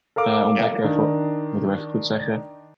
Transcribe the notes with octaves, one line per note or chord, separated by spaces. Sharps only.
A4 A#4 F5 D6
D#3 D4 D#4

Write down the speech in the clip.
ontdekken ja. voor, moet ik even goed zeggen,